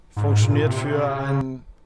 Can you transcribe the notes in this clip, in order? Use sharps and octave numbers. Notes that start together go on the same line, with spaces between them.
G#2
A#2
C3
C#3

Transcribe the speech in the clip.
funktioniert für einen